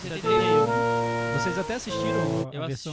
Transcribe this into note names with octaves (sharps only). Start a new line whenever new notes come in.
A#2 A4
A#4
A2 E3 C5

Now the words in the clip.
71. Vocês até assistiram a, Eu a versão?